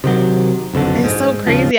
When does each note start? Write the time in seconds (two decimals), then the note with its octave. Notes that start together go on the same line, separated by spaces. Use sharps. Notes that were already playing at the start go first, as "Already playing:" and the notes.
0.04 C3 D#3 F#3
0.73 F#1 B1 F2 D3
1.04 G#2
1.47 D#2 C#3 F3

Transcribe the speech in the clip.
It's so crazy.